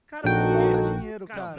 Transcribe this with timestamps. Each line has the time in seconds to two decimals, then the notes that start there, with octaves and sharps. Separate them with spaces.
0.24 A#1 D#2 D#4 F#4 A4 G5